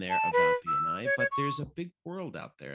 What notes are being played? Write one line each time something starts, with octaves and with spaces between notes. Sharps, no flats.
A5
B4
E6
C#5
C#5
C#6